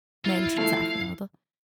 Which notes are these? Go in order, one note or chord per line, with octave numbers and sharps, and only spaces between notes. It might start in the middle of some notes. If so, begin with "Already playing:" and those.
E4 F4
F3 A3 F5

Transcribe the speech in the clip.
Menschen zeichnen, oder?